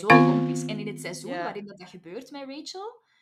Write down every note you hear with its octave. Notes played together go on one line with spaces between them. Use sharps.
D#3 B3 C4 F4 F5 C#6